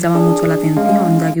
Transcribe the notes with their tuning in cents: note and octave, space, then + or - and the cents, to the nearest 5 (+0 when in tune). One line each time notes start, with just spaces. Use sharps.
D4 +0 G#4 -25
G#3 +0 C#4 +10 F5 +0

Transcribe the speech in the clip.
llama mucho la atención, ya que